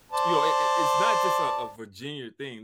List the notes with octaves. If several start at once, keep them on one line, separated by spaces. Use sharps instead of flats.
C5 D5 A5